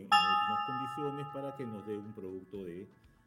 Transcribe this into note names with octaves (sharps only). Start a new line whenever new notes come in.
G#5 D#6 E6 A6 F7